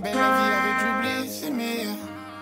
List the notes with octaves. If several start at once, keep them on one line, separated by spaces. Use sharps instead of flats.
C4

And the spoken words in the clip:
Belle la vie avec du blé, c'est meilleur.